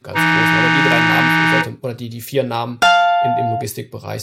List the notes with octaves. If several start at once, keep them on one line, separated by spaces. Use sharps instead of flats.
E3 D#4
F5 A5